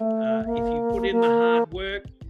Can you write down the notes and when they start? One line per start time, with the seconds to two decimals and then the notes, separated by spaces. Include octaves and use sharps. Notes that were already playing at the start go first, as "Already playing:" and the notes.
Already playing: A3
0.45 A#3
1.10 A#3